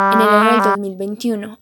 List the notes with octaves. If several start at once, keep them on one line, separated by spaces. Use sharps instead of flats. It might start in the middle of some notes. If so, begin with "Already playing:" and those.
Already playing: G3
G#3
A3
G3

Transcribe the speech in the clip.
en enero del 2021,